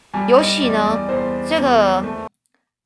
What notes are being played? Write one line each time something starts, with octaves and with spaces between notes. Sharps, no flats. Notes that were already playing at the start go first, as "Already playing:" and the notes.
G3 G#5
D#5
E2 D5
D5
E2 C5
E2
A3